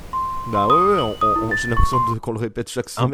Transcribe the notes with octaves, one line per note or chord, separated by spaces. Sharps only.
C6
C6
D#6
F#7
D#6
E4
A6
C#6
C6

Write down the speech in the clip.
Bah ouais, ouais j'ai l'impression qu'on le répète chaque semaine.